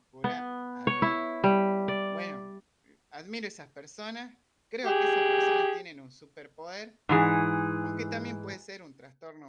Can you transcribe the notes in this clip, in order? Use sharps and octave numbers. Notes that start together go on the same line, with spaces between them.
B3
C#5
E4
G3
D5
G4 G#4
G#2 E3 G#4